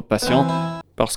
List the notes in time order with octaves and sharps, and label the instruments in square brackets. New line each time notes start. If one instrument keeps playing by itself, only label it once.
[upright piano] B3
[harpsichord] E3 [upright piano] C4
[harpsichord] E4